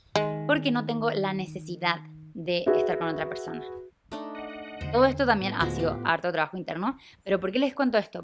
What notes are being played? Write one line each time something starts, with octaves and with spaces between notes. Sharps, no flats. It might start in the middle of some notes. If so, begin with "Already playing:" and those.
D#3 G#3
F#4 G#4 B4 E5
A3 D4 D#4
D#5 F#5
E2 D3 C5
A2 B3
D2 D3 F3 G#3 A3 F#4
F4 G4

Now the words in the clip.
Porque no tengo la necesidad de estar con otra persona. Todo esto también ha sido harto trabajo interno, pero ¿por qué les cuento esto?